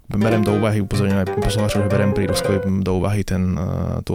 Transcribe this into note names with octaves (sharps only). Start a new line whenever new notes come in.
G3
F3 F4
D#3
C3
G2
G2 G4
G#4
G2
B4
G#2 C5
D5
G#2
C5
C3 D5
C5
G#4
B4
C5
F3 B4
D#3 C5
B4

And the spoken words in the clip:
Berem do úvahy, upozorňujem aj poslucháčov, že berem pri Ruskovi do úvahy ten, e, tú